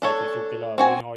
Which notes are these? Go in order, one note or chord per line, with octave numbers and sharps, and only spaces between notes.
D4 A4 C#5
C4 F#4 G#5